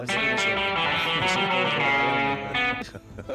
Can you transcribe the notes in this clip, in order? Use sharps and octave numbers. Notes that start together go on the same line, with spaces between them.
G3
A3
G3
G3
E3
D3
E3
E3
F#3
G3
F#3
D3
C#3
B3